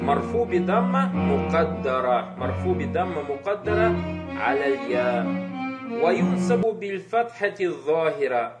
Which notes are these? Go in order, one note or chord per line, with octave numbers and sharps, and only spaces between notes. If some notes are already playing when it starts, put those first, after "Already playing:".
Already playing: F2 D#3 F#3 A#3
F#3
F2 D#3 F#3 A3
F#3
A3
F#3
F#2 C#3 F#3 A3
A#3
C#4
F2 C#3 F3 F4
D#4
C#4
A2 F#3 D#4
C#4
C4
A#3
F2 C3 F3 F#3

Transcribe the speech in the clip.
Марфу бидамма мукаддара. Марфу бидамма мукаддара алялья. Ваюнсабу бильфатхати захира.